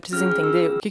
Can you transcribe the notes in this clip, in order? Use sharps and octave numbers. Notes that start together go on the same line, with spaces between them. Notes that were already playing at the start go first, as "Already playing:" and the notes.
C#4 F4 G#4 F6
E6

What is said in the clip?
precisa entender o que,